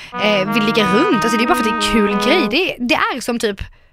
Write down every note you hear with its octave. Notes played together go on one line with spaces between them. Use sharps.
F#3 B3
F3
D#3
A#3
B3
D#3 D#4
F3
G#3
B3 D#4
A#3
G#3
B3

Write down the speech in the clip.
eh, vill ligga runt. Alltså, det är bara för att det är kul grej. Det, det är som typ